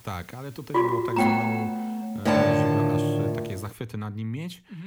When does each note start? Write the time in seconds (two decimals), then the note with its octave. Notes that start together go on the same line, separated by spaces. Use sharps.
0.75 F4 F#4
1.16 A3 B3 C#5 F#5 G5 A#5
2.25 A2 D3 D#3 F4 G#5 A5